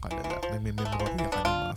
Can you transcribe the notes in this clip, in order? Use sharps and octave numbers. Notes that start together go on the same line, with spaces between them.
E3
E3
F3
F3
B3
A3
G#3
F3
E3
E3
B3 D4
D4 F4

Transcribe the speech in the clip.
kalala? Nagme-memorya ka ng mga